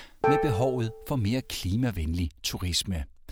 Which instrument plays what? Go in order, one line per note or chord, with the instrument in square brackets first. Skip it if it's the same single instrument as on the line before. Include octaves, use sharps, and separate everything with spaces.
[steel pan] A4 G5